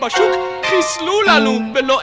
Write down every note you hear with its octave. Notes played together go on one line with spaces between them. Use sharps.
F#4 C5 F5 F#5 A#5 C#6
D#5 A5 C6 D6 D#6
A3 G5 D#7 E7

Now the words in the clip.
בשוק, חיסלו לנו בלא